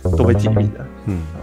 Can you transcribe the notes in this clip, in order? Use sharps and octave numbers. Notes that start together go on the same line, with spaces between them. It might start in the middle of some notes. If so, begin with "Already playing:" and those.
F#2
E2
F#2
G#2
A2
G#2